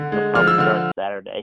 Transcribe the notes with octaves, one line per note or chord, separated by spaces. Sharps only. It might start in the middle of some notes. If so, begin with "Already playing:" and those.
Already playing: D3
G#3
F3 F6
E6
D3 F6